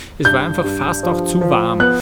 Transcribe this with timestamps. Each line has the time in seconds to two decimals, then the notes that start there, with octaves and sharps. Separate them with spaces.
0.25 G2 G6
0.64 G2
1.03 F3
1.41 F3
1.80 B3 F#6